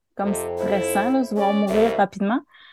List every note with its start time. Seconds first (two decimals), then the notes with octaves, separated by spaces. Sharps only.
0.23 F2 C3
0.58 E4 C5
1.37 C#4 G#4 D5
1.69 C2 F2 E5